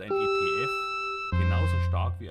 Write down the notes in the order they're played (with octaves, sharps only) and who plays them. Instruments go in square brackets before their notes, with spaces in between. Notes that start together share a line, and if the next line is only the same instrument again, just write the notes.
[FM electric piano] G4 [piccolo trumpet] E6
[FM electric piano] F2 [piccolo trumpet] C5